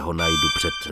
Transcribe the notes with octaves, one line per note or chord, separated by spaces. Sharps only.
D6 G6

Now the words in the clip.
ho najdu před